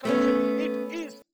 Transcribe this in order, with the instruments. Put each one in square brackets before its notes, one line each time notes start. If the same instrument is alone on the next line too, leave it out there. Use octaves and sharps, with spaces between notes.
[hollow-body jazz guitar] A3 B3 C#4